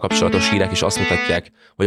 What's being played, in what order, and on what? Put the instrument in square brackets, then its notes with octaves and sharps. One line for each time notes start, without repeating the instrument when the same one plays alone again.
[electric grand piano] A3 [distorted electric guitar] D4
[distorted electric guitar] C#4
B3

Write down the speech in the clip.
kapcsolatos hírek is azt mutatják, hogy